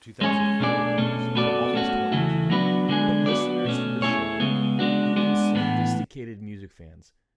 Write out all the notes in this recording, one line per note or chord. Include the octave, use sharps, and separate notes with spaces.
G#3 C#4 G#4 C#5
B2 A3 D4 G#4 D5
B2 A3 C#4
B3 F#4 A4 D5
A3 C#4 F#4
C#3 E3 A3 E4
F#3 B3 D4 F#4 B4
D3 G#3 D4 G#4
B3 F#4 B4 D5
B2 A3 C#4
A3 E4 G#4 C#5
C#3 G#3 B3
G#3 D4 F#4
G#3 B3 D4
A2 E3 B3